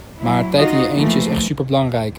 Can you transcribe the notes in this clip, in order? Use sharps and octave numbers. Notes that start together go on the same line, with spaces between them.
F#3 E4
D#4 F4 F#4 D#5
E3 F3 A3 A#3